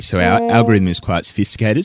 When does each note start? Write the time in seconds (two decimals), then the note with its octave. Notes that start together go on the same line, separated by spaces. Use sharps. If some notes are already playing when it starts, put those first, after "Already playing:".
0.18 A#3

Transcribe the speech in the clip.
so our algorithm is quite sophisticated.